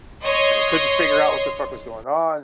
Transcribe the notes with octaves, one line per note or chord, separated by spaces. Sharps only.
C#5 D#5 C6